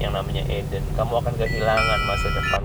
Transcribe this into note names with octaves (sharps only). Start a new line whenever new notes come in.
B6
E6 F6 D7 D#7
A6 D#7 F7